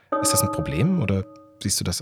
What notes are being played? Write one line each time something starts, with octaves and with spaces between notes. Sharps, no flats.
D#4 C#5 D#6